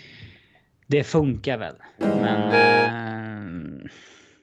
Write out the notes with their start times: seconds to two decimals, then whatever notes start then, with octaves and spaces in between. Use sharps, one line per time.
2.01 G#2 E3 G3 G#3
2.52 A#4 G#5